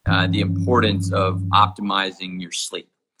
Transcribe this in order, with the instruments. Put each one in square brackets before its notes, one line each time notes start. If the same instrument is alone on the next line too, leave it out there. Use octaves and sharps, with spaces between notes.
[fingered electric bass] G2 E3 F3 C#4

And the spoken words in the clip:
uh, the importance of optimizing your sleep.